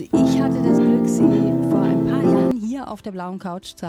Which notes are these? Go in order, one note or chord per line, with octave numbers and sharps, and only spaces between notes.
F2 C3 E3 A3
F3 A#3 D4 G4
E2 C3 E3
C3 E3 A3
A2 F3 C4 G4